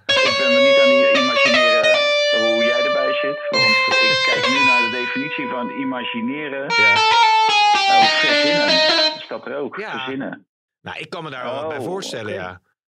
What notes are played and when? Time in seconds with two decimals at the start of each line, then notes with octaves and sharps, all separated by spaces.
0.10 C#5
0.17 C5
0.26 C#5
1.15 D5
1.36 C#5
1.46 D5
1.54 D#5
1.84 D#5
1.95 D5
3.53 C5
3.92 C5
4.33 B4
4.43 C5
4.55 B4
6.70 A#4
6.96 A4
7.11 A#4
7.23 A4
7.50 G#4
7.75 G4
8.02 D#4
8.29 D4
8.68 D#4
8.89 E4
8.98 D#4